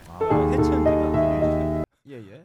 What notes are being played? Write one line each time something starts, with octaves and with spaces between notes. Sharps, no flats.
A4
D#2 G#4
D#2 A4
D#2 D#5
D#2 E5
D#2 D#5